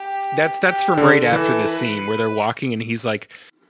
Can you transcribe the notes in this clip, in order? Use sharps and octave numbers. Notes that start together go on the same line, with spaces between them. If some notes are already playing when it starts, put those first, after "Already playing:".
Already playing: G4
G4
D3 A4
E3 A4
B4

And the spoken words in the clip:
That's that's from right after this scene where they're walking, and he's like,